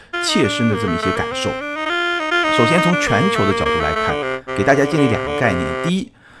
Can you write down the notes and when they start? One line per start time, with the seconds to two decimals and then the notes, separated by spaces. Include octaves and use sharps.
0.13 F4
0.28 D#4
0.44 D4
0.73 A#3
0.88 A3
1.02 A3
1.16 A#3
1.31 C4
1.61 D4
1.76 D#4
1.86 D#4
1.89 F4
2.19 D#4
2.31 F4
2.44 D#4
2.77 D#4
2.93 D4
3.07 A#3
3.36 A3
3.51 A#3
3.66 A#3
3.80 A3
3.96 A3
4.10 D3
4.22 C3
4.47 C3
4.83 D3
4.92 C3
4.97 D3
5.12 C3
5.27 D3
5.41 C3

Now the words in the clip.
切身的这么一些感受。首先从全球的角度来看，给大家建立两个概念：第一，